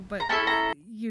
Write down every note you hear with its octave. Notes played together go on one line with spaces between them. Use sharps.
A#5
C#4 E4 A4 A5
A#5